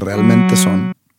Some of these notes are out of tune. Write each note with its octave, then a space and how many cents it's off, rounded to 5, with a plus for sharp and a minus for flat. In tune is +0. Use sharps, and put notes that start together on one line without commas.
F#3 +0 F#5 +0